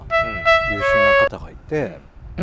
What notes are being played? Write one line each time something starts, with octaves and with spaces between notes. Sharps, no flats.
E5
E5
C#5